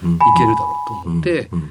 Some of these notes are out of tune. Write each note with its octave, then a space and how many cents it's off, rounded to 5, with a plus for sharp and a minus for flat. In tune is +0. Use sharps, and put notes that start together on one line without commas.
G#5 +15 B5 +0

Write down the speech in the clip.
いけるだろうと思って